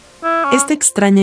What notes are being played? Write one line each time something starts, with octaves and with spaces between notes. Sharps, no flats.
E4
C#4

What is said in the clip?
Esta extraña